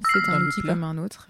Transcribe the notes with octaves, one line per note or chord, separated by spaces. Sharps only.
E6 F6 C7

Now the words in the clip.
C'est un outil comme un autre.